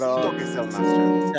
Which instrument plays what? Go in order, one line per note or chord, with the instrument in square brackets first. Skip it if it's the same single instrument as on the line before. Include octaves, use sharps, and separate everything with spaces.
[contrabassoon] D#2 [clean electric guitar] F3 C#4 G#4
[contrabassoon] D2 [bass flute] F#3 [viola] A#4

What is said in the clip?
Pero que sea un last chance. se